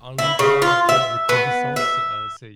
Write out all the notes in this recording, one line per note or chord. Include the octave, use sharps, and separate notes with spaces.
E4
C#3
F4
E5
B3
E5